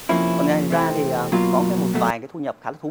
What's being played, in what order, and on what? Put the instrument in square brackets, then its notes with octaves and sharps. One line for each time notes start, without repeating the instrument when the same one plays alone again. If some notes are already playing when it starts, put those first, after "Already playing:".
[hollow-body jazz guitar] F2 C3 F3 A#3 C#4 E4
C3 E3 A3 C4
B2 F#3 A#3 F4
B2 F#3 A3